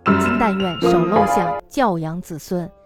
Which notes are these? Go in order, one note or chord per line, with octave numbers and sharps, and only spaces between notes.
F#2 G3 E6 F6 E7
E7
F7
F3 A#3 F4 D#6
G#4 D5 F5 G#5 B5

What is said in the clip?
今但愿守陋巷，教养子孙，